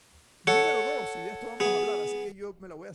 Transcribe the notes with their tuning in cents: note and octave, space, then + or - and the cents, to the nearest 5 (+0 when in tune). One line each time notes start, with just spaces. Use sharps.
A4 +0 C#5 -5 F#5 +0
B3 +0 G#4 +0